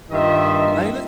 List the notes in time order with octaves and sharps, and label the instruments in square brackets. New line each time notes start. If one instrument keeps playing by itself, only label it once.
[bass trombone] G2 [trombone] D#3 [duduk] F4 [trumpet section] D#5 E5